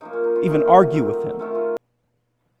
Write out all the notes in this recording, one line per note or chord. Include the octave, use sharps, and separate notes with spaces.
C#3 F3 A#3 D#4
C#4
D#4
C#4 F4
A#2 A3 C#4 D#4
D#3 F#3 C4
D#3 A3 C4 C#4 F4
C#4 F4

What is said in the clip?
Even argue with Him.